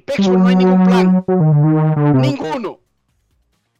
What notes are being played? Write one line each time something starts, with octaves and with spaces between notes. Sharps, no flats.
G3
F#3
F#3
D#3
D3
D#3
D3
C3